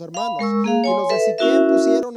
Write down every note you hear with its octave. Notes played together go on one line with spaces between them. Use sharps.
F5 B5
G#3 A#4 C#6 E6
A#3 G#4 F5
C#5 G#5 C6
A4 B4 E5
C#4 E4 F#4 A#4 E5